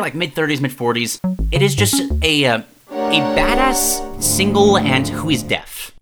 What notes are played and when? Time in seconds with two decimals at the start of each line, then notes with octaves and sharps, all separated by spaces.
1.24 F#3
1.39 G#1
1.55 C#3
1.78 G#2
1.93 C#4
2.10 D2
2.91 A3 D4 G4 A#4 C#5 F#5
4.15 G#1 D2 F3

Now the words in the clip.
like mid thirties, mid forties. It is just a uh, a badass single aunt who is deaf.